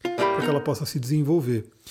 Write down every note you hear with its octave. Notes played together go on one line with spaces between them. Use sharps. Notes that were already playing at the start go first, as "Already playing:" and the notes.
F4
A2 G3 A3 A#3 G4 B5
B3 D#4 A#4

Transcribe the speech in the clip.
para que ela possa se desenvolver.